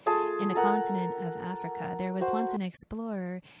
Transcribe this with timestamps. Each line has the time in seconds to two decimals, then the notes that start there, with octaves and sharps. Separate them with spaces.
0.06 A3 F4 G#4 A5
0.55 A4 A#4 F#5
2.21 F#4 C5 F#5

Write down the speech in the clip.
In the continent of Africa, there was once an explorer